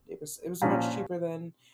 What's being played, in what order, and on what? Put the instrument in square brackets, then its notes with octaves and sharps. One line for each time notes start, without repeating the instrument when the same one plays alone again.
[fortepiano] A#2 F3 C#4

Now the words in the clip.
it was it was much cheaper than